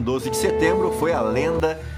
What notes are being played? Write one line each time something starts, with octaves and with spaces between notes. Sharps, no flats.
B2 A3 A4
B4